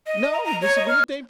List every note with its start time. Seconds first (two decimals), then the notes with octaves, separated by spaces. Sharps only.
0.07 D#5
0.33 A#5
0.45 A#5
0.62 C#5
0.76 D#5
0.88 F6